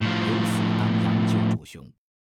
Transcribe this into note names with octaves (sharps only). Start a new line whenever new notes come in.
A2 F3